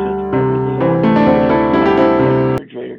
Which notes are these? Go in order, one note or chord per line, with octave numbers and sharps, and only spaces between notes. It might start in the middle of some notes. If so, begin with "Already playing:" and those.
Already playing: D2 G3
C3
E3 C4
A3
D4
D2 C4
E4 A4
G3 E4
G4
C4 E4
C3